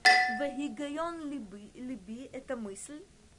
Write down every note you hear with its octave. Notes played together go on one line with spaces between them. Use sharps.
F#5 A6 B6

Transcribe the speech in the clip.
вегигайон либи, либи, это мысль,